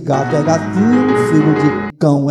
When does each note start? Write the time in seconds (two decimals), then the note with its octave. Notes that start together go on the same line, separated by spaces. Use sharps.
0.13 B2 F#3 F#4
0.30 D#4
0.45 G#2 F#3
0.76 G#2 D#3 F#3 F#4
0.93 G#3 G#4
1.08 B2 F#3 G#3 G#4
1.40 F#2 D#3 F#3 F#4
1.56 G#3 G#4
1.72 F#3